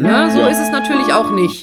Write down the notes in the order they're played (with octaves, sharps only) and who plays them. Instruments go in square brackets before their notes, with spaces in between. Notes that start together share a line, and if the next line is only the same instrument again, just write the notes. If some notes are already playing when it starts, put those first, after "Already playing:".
[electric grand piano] A3 A#6 [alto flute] E5 [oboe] G#5
[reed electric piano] D4 F4 D6 [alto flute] C#6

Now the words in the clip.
Mhm, ne? So ja. ist es natürlich auch nicht.